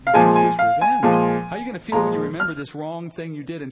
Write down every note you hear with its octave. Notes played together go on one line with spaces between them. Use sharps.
F5
A#2 F3 G#3 G#5
G#5
F5
G#5
A#2 F3 G#3
A#2 F3 G#3 A#5
F6